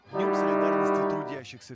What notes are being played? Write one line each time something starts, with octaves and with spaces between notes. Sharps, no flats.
D#3 G3 D#4 E4 F#4